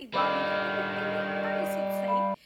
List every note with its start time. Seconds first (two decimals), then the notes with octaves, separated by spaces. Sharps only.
0.14 D3 D#3 G3 F4 D#5 B5 D6 E6
2.08 F5 B5